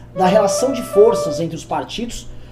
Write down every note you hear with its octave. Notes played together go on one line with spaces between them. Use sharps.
C#5
D5
E5
D5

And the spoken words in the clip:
da relação de forças entre os partidos,